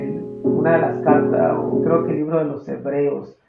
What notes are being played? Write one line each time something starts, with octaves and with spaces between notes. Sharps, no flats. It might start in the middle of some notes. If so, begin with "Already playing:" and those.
Already playing: B2 G#3 C#4
B2 G#3 C#4
B2 G#3 C#4
B2 G#3 C#4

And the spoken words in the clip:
una de las cartas, o creo que el libro de los Hebreos